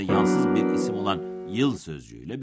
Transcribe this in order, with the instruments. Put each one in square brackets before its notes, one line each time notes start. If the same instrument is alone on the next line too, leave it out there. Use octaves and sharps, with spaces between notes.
[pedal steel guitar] E3 B3 D4 A#4 [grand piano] F#3 A#3